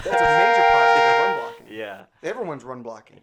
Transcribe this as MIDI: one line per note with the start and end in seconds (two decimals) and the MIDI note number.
0.12 1.62 70
0.12 1.33 77
0.12 1.33 79